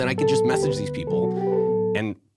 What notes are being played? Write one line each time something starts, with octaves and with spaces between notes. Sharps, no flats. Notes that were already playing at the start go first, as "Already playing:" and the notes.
Already playing: A2 F#3 B3
A4
D2 D3 G3 B3 G4
B4
B2 F#3 B3 A4
F#4
G4
B4
A4
A2 F#3 B3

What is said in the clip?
then I could just message these people and